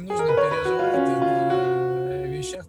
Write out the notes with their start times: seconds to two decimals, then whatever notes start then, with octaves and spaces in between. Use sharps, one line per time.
0.10 G#4
0.19 A#4
0.28 B4
0.37 C#5
0.51 B4
0.65 F#4
0.79 F4
0.94 C#4
1.22 F4
1.50 F#4